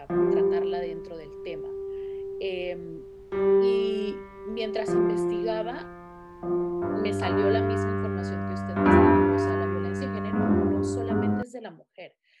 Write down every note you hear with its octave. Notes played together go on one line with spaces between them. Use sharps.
F3
G3
G3
F3
F3
G2
G2
G2
F2
G2
G#2
G2
F2
G2
G#2